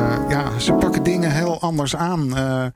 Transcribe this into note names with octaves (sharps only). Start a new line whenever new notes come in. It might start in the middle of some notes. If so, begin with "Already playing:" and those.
Already playing: D#3 G#3 C#4
D#3 F#3 A3 C4 E4